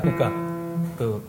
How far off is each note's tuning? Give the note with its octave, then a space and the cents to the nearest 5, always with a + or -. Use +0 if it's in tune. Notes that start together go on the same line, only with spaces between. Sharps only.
E3 +45